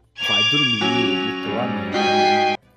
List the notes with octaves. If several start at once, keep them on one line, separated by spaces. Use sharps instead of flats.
D6 G#6 F7
F#3 C#4 F#4
G#2 G3
D#4 F#4 D#5 G5 G#5 B6 C7